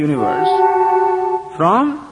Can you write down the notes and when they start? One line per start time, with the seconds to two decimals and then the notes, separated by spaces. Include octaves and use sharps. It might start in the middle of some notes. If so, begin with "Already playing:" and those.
0.14 F#4 G4 F#5 A5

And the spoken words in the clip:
universe from